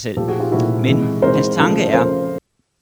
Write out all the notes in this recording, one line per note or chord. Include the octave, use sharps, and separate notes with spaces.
A#2 F3 A3 G4 A4
F#4 G#4
F4 G4
A#2 F3 A3 E4 F#4
C3 E3 G#3
C3 E3 G#3 A#4 C5
C#3 F3 A3
C#3 F3 A3 A#4 C5